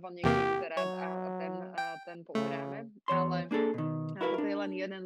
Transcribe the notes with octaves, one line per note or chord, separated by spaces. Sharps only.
E2 C3 A#3 G4
F#3 C#5
G5
C#3 A3
E2 C#5 C6
A#3 D4 G#4 A4
B2 D#3
E4 F#4 A#4 B4 F5
D4 A#4